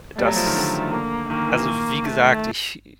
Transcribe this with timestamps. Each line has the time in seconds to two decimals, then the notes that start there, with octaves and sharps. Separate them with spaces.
0.18 G3 A3
0.27 F#3
0.36 F3
0.46 D#3
0.56 D3
0.93 A#3
1.30 D#3 A#3
1.48 E3
1.67 D#3
2.05 A3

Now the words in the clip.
das, also wie gesagt, ich,